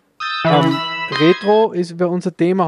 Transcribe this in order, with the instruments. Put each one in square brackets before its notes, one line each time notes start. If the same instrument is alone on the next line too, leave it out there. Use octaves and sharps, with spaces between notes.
[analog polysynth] D#6 E6 G6 A6
E3 B5
B5 E6
C6 D#6 G6 A#6
G#6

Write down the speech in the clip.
Ähm, Retro ist über unser Thema.